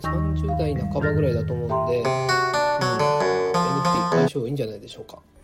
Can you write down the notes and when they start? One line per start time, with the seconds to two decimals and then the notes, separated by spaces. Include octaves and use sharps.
0.04 D#2 D#3 C#6 E6 A#6
0.49 G2 F5
0.76 G3 G#3
1.00 F2 G#2 D#3 F6 A6 A#6
1.69 G4 E5 G5 A#5 C6
2.05 C3
2.29 F#4
2.54 D4
2.82 F#3
3.00 D3
3.21 F#2
3.54 F3
3.85 F3
4.12 E2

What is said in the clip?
30代半ばぐらいだと思うんで、うん。NFT 相性いいんじゃないでしょうか。